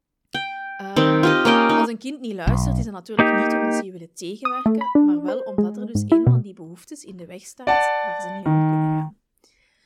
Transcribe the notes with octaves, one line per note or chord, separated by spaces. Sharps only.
G5
D#3 C4
F4 G4 D#5
A#3 C#4 D#5 G5
D#4
B1
A#3 D#4 G4
D#6
A3
B5
D4
C5
G#3
G#2
E4
B2
D5 F#5 A5
D#3